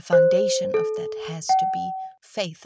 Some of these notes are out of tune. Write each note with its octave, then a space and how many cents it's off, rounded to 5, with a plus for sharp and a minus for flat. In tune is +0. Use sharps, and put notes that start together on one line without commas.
C5 +5
A4 -25
F#5 +45